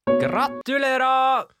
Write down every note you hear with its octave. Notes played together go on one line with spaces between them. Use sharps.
B3 C#5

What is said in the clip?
Gratulerer!